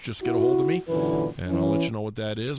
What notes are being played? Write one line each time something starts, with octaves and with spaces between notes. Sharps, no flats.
E4 F#4
F#2 A#2 D3 E3 B4
E3 C#4